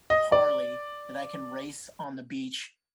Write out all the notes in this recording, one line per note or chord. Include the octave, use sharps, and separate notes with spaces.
D#5
D5